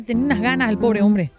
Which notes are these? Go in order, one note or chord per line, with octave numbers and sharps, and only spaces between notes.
F2
F2
F2
F2
G#3
G#3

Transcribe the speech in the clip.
tenía unas ganas al pobre hombre.